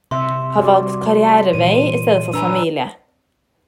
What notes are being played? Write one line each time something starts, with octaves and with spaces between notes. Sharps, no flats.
C3 E5 C6
G3 F#4 D5
A#2 E3 D#7
D4 B4 G#5 A#5 E6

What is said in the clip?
har valgt karrierevei i stedet for familie.